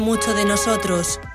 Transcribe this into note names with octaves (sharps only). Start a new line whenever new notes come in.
G#4 C#5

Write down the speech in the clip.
mucho de nosotros.